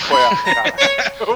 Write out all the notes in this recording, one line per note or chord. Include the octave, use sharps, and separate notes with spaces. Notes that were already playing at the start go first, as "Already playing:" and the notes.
B5
A#5
C#5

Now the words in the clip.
foi essa, cara. Não